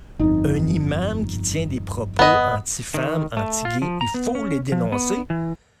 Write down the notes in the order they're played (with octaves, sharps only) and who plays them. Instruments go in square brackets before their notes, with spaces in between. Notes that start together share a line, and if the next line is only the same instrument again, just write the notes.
[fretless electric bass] G1 F2 [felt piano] D#4
[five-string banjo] B3 D#5
[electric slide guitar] D#3
A3
F4
F3
A#5
B3
C#4
F3
B3
E3